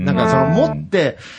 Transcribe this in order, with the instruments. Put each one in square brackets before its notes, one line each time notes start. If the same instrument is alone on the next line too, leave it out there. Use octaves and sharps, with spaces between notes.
[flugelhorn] A3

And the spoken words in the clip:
うんなんかその持って、